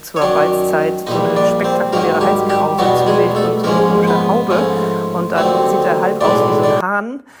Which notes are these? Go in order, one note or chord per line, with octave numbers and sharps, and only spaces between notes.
C#5
F#2 D#3 F#3 D4 D5
A#1 A#2 G3 D#4 D#5
D4 D5
C4 C5
G#2 D#3 F#3 A#3 A#4
G3 G4
G3 G4
E2 B2 F#3 G3 B3 D4 F#4
G#3 G#4
A3 A4
A#1 G#2 F3 G#3 A#3 C#4 A#4
B3 B4
G#2 F3 A3 C#4
D#2 D3 F#3 A3 C4
B1 A2 E3 G#3 D4 D5
D4 D5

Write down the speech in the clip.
zur Balzzeit so eine spektakuläre Halskrause zulegt und so eine komische Haube. Und dann sieht er halb aus wie so ein Hahn